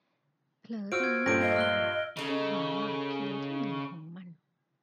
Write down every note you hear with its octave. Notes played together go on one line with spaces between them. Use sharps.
F4 F#4 C5 E6 F6 D7
G#6
G2 A#2 F4 A4 C5 G5 A#6 D7
D#5 F5
F6 F#6 G7
C#3 D#4 A4